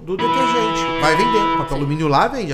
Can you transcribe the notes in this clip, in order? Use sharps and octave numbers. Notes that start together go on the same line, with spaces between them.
E4 B4